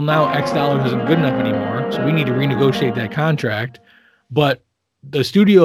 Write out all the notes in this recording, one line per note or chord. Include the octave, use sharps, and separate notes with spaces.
C#3 F4
C4
E2 C#4
C#3 A#3
G2 G#3
A#3
G#3
A#3
C#4
G2 C4
G#3
G2 A#3
G3
E3 G#3
G3
G2
G2
A#3